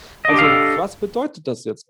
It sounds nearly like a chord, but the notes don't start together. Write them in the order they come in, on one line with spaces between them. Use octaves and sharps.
D#5 D4 G4 F5 A4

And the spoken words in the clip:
Also was bedeutet das jetzt?